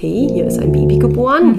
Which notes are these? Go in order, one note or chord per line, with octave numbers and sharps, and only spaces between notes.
A#1
D2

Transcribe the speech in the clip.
Hey, hier ist ein Baby geboren.